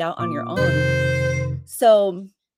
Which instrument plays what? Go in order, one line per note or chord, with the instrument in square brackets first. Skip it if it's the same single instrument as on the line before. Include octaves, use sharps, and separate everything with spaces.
[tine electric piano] A#2 D6
[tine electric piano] F2 C3 D#3 [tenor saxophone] C5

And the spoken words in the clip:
out on your own. So